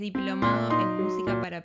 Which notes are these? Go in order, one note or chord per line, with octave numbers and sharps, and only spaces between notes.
C4
A#2 C6
D#4 C6
F#3
A#2